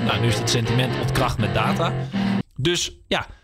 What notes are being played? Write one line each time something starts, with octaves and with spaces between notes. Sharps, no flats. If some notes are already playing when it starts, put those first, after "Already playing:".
Already playing: A#2 F3
G#4 C5
G#4 C5
F4 G#4
C3 F3 G4 A#4
F4 G#4
D#4 G4
C3 F3 G#3
G3
A#2 F3 G3 A#3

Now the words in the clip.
Nou, nu is dat sentiment ontkracht met data. Dus ja,